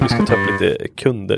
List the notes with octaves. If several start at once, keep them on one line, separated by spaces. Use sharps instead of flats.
C3
A#2
G#3
G2